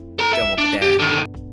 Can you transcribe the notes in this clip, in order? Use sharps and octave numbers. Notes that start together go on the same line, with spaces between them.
A4 A#5
E5
D4
G4
D3 D#3